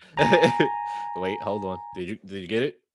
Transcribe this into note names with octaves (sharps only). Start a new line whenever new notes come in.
G#5 A#5